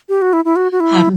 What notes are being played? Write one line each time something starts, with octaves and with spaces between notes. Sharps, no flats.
G4
F#4
E4
E4
F#4
F#4
E4